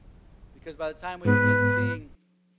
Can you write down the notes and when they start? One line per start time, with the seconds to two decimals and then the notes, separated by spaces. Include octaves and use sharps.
1.25 G#2 B3 B4